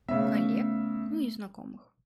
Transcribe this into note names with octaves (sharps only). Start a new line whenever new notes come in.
C#3 A3 B3 E5